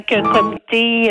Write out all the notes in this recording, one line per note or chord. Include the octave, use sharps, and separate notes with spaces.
G#2 E3 A3
D6
C#6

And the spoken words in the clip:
qu'un comité